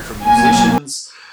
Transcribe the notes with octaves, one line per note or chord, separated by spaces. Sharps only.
B2 F#3 A#3 G#5